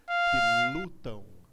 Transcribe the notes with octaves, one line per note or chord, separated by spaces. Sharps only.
F5